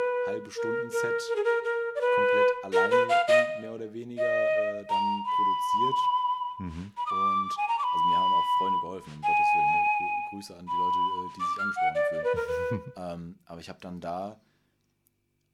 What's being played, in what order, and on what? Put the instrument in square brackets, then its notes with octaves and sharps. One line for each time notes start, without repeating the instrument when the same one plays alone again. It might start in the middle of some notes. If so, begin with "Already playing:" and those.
Already playing: [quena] B4
A#4
A#4
A#4
G#4
A#4
A#4
D5
B4
A#4
B4
F5
D#5
D#5
A#5
B5
B5
D#6
D6
G#5
A#5
D6
B5
G#5
B5
D6
F6
F#5
D5
D5
B4
A#4
B4